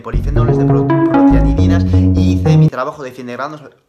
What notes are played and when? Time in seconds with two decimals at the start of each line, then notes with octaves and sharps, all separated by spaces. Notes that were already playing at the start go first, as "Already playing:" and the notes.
0.14 F#1
0.36 A#2
0.48 C#3
0.70 C#3
0.90 E4
1.14 C#4
1.31 G#1
1.58 F#2
1.93 F#2
2.17 F#2
2.46 D#3